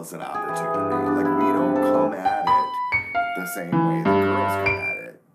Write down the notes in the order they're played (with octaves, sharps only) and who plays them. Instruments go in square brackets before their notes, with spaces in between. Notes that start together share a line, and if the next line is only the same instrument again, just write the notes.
[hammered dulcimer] G5
G#4
E3
G2
B3
D4
E4
B4
C3
A4
E3
[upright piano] G5
B5
C#7
F5
E3
G2
D7